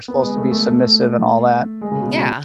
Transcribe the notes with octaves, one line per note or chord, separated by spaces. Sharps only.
B3
G#3
A3
A3
A3
G#3
C#3
B2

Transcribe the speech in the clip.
supposed to be submissive and all that. Yeah.